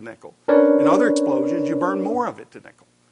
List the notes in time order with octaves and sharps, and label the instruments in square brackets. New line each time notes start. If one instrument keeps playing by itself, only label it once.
[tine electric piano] C#4 D4 A#4 B4 C#5 D5